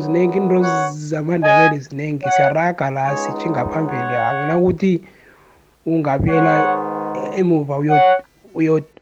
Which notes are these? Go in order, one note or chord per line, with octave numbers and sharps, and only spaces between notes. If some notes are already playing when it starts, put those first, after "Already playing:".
Already playing: F#2 F#3 B3
C#5 F#5
D#5 G#5
C#5 F#5
C#2 C#3 G#3 B3 D#4 G#4 C#5
C#5 F#5
G#2 D#3 G#3 B3 C#5 F#5
C#5 F#5